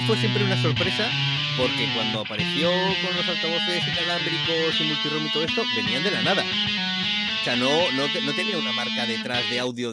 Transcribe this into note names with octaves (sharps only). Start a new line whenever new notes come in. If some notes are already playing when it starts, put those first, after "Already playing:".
Already playing: B2
A2
B2
C#3
D3
C#3
B2
F3
F3
F3
G#3
D3
F3
D3
F3
A3
B3
F#3
F#3
G#3
G#3
F#3
G#3
A3
B3
A3
G#3